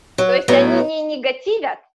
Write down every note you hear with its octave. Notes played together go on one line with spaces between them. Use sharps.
F#3
A2 F#3 B3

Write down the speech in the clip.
То есть они не негативят,